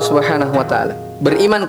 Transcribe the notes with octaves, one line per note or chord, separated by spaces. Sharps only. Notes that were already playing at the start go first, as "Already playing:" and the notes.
Already playing: A#2 G#3 B3 F4 G#4
F2 D#3 F#3
F3 G#3 D#4 F#4 A#4